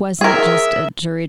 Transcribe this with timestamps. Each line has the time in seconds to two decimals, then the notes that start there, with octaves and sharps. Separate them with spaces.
0.21 G#4 A#4 E5